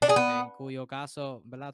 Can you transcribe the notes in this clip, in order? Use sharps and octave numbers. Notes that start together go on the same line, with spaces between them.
D4
G#4
B3